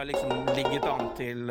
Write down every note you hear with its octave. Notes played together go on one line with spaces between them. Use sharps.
C#5
A#4
C#5
A#4
A4
F4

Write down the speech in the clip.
har liksom ligget an til